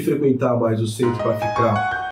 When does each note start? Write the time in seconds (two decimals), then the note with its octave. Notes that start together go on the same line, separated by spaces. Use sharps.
1.03 G#2
1.19 D#5
1.42 G#5
1.56 C#6
1.76 F#5
1.91 G6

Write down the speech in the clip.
frequentar mais o centro para ficar.